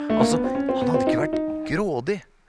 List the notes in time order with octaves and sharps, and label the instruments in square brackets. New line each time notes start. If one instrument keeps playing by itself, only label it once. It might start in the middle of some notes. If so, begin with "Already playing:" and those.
Already playing: [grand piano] D4
A3
A#3
B3
C4
C#4
C4
B3
C4
D#4
D#4
D#4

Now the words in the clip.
Altså, han hadde ikke vært grådig.